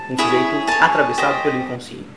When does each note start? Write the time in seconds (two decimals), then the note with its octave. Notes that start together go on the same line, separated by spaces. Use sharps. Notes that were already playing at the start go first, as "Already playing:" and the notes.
Already playing: A5
0.18 E4 G#4 C#5
0.67 G#4 C#5 A5
1.18 G4 C5 D#5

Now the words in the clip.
um sujeito atravessado pelo inconsciente.